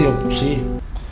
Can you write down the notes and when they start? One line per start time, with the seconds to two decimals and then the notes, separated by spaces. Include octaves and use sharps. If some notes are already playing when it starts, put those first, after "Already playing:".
Already playing: B2 G3 G4 B4
0.25 B3